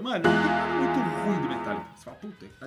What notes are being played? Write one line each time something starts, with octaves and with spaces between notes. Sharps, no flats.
E2 E3 G#3 F4 F#6